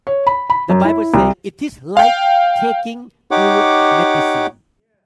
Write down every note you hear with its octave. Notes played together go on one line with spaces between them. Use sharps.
C#5
B5
B5
F#2
E4
C2
F5 G5
D#4 G4 C#5 F#5 D6